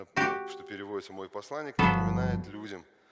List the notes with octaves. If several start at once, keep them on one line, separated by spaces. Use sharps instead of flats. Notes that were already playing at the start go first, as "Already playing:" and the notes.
F#4 G4
G1 F3 F#3 B3 A4